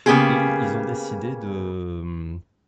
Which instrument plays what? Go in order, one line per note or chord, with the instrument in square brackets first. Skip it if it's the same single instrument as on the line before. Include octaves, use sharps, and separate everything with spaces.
[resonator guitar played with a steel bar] C#3 A#3 B3 F4 G4 G#4